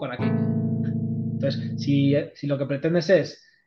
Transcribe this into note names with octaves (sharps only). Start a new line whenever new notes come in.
A2 C#3 E3 A3 A#3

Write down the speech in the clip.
para aquí. Entonces, si, lo que pretendes es